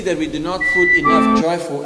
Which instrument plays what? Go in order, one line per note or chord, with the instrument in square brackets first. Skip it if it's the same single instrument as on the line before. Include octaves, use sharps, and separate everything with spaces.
[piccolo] B6
[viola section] A3 C4 A4 [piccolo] D6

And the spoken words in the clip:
that we do not put enough joyful